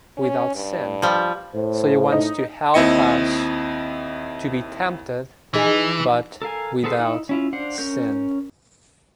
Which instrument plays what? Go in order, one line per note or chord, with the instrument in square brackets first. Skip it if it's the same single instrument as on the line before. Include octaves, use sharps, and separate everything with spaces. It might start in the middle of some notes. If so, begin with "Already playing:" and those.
[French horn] C#4
G2
[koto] F3 G3
[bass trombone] A2 [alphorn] C5
[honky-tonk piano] D#4
[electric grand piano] D#2 C4 E4 D#5 C#7
[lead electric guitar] E3 [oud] F3 D#4 G#4
[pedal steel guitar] A4 A#4 F5 G#5
B3 G#4 A4 B4 C5
D#4 E4
C#4 E4 F4
D4 C5 F5 F#5
C#4 A#4 G6